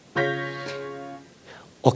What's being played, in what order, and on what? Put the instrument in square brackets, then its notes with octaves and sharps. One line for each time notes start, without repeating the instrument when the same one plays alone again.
[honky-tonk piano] C#3 F4 C#5 G6 A#6 B6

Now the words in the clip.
A